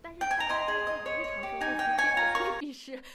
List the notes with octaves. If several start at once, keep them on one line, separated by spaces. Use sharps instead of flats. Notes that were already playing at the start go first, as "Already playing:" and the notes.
G5
G#5
A#5
D#5 C6
G#4
D#5
C#5
C#5
G4
D#4 G#5
D#4 G5
C#5 G#5
F4 A#5
A#4 C#6